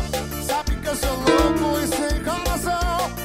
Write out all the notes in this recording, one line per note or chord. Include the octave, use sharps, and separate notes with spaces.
D#4 E4 A#4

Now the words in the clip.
Sabe que eu sou louco e sem coração